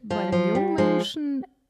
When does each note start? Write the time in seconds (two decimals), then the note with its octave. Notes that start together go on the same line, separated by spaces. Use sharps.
0.10 F3
0.32 F3
0.55 G3
0.78 F3 G#3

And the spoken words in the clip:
bei einem jungen Menschen